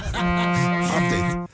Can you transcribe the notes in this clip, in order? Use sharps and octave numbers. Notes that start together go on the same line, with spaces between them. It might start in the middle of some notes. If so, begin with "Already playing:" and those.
F3
F3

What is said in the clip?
Update